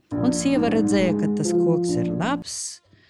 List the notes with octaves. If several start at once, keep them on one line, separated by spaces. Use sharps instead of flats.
A#1
G#2
G#3
F3
A#1